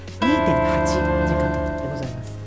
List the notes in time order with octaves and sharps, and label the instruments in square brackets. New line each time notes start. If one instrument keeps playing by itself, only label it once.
[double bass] D2 F3 [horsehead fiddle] D4 C5 [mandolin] E4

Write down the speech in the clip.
2.8時間 でございます。